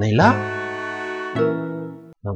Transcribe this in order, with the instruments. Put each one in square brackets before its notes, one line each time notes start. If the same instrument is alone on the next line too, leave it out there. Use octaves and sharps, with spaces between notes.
[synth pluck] G#2 C5 E7 [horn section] A3 D#4 F#4
[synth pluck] A#2 E5 [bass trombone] E3 [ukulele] C#4 A#4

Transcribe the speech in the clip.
est là? Non